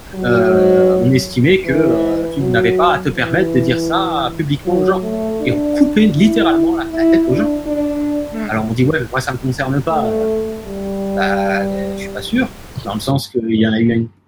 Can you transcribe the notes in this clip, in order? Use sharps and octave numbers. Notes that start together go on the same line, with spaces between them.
F#3
E3
F#3
E3
F#3
A3
D4
E4
E4
D4
D4
A3
G3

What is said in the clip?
Euh, on estimait que euh, tu n'avais pas à te permettre de dire ça publiquement aux gens. Et on coupait littéralement la, la tête aux gens. Alors on dit, ouais, moi ça ne me concerne pas. Euh, bah, je suis pas sûr, dans le sens qu'il y en a eu une,